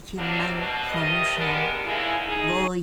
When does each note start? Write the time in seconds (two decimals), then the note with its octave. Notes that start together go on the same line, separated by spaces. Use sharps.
0.18 C3 F#3 G3 A#3 C4 D4
0.57 B2
0.91 F2 G3 A3 A#4 D#5
1.36 D3 G3 G#3 B3 D4 A#4
1.85 E2 C#3 G#3 D#4 E4
2.26 D#4 G#4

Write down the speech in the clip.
که من خاموشم؟ وای